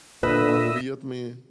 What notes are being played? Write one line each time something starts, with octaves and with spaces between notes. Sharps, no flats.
A#2 D3 B4 D#5 E5